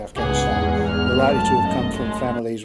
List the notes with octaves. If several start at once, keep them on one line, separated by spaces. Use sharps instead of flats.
C#2 G#2 B3 G#4 F#5
E2 G#2 G3
F6
G#1 F#2 A3 A5
D#5
G#3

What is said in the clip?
Afghanistan were likely to have come from families